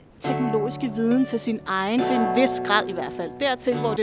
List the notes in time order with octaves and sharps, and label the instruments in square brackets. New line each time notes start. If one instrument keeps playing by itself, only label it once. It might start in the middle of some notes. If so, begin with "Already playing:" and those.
[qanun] D3 F#3 A3 E5
D5
B2 F#3 A3 D5
D3 F#3 B3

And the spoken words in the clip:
teknologiske viden til sin egen, til en vis grad i hvert fald, dertil, hvor det